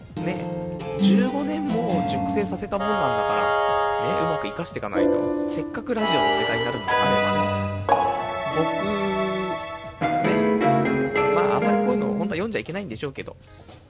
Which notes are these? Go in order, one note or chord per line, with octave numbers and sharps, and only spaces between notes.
D#3 F3 A#3 D#4 A4 C5
F2 C#3 A4 C5 D5 G#5
G3 B3 C4 D#4 A4
G4 B4 G5
E2 F3 A#3 E4 F#5
F#2 A2 D3 C#4 F5 A5
G#4 C#5 D#5 F5 A#5
D4 E4 F4 B4 C5 D5
D4 G4 A#4 E5 G#5 B5 C#7
G2 B4 D#5 F#5 B5 D#6 G#6 E7
F2 F#3 F#4 C#5 E5 G#5 A5 C#6
E3 D4 D#5
D#2 B2 F#4 F5
A3 B3 D#4 E4 G#4
C#3 A3 A#3 E4 F#4
C4 G#4
C2 G#4 A4 D5
G#3 A#3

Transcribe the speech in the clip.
ね、15年も熟成させたもんなんだから、ね、うまく活かしていかないと。せっかくラジオのネタになるのであればね。僕、ね、まああんまりこういうの本当は読んじゃいけないんでしょうけど、